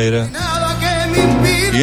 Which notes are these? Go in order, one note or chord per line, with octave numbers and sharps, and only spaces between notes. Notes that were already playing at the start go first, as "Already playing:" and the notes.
B2 A#3 C#4 F5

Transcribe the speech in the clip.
era. Y